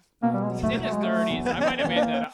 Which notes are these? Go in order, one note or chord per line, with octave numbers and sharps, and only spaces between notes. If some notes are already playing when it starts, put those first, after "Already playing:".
B2 A#3
G3
G#3
F#3
A3
F#3
A3
G#3
F#3 A3
E2
E2
E3 A#3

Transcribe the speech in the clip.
I, he's in his 30s. I might have made that. up.